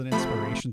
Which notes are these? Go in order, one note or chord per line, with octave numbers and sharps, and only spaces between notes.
C3 F3 A3 B5